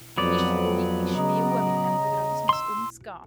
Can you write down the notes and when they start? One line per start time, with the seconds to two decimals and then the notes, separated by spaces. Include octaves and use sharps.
0.18 F2 F#3 B3 D5
1.16 C#3 D#5 A#5
2.49 C6 E6